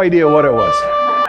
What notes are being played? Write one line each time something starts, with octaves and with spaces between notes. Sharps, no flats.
D5
D5
D5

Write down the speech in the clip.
idea what it was.